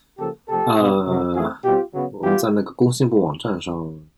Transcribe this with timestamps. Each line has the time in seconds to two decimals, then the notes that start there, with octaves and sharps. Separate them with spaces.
0.19 C#3 F3 A#3 G4 A4
0.48 C3 F3 A3 G4 A4
0.78 B2 G#3 B3
1.06 C3 D#3 F#3
1.35 E3 A3 C4 F#4 G#4
1.64 B2 G3 C4 F4 G4
1.94 C#3 F#3 B3
2.22 E3 G3 B3 F4 G4